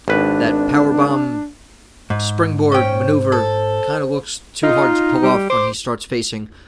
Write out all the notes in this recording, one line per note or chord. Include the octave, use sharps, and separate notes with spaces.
G#1 D4 B4
G#2
C#4 C5 G5
A4
D#4 F4
G3
C5 D6